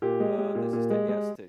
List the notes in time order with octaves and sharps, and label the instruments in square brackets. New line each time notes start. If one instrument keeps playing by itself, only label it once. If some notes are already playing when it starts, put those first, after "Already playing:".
[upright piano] A#2 G4
G#3
G#3
A#2
A#2
G#3
G#3